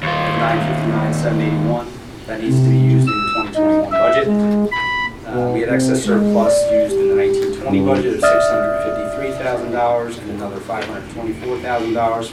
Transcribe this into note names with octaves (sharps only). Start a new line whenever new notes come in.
D#2 F4
C3
E6
D#4
E5
G#3
B5
B2
C3
G#3
D5
G4
G2
D5 E5 D#6 F6 A6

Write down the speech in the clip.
of 959,781, that needs to be used in your 2021 budget. Um, We had excess surplus used in the 1920 budget of $653,000 and another $524,000